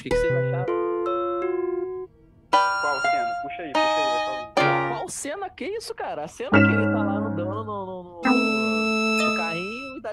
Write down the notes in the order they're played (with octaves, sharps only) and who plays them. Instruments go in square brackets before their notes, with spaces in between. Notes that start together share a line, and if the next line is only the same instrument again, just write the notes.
[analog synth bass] D#1 [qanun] B4
[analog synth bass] C3
[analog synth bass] F4 [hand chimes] A4 C6
[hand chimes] C#5 E6
F#4
[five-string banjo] B4 D5 G5 [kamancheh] F6
[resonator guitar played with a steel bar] F5
[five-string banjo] D#4 [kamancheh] D#5 G#5
[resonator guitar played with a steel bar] C#3 F4 G5 [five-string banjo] C#4 D5 [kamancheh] A#4
[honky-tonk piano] G#2 C#4 F6 B6 E7
[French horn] A3 [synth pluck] B3 C4 [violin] E6
[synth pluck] D#5 A6 D#7